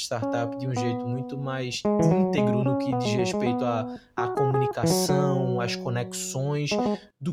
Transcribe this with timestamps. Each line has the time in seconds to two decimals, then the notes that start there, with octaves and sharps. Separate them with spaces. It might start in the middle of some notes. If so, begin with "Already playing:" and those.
0.22 C#4
0.77 B3
1.85 G#3
1.99 E3
2.11 F#3
2.38 G#3
2.66 C#4
2.93 B3
3.05 G#3
3.19 F#3
3.34 G#3
3.46 B3
4.18 F#4
4.37 G#4
4.54 G#4
4.83 E3
4.90 F#3
5.09 F#3
6.71 G#3
6.79 B3
6.86 G#3